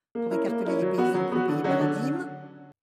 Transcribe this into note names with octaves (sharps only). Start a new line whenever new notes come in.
A#3
C#4 E4 A#4
A#3
C#4 E4 A#4
F#3
B3 F#4
F#3
B3 F#4
D3
F#3 C#4 F#4
D3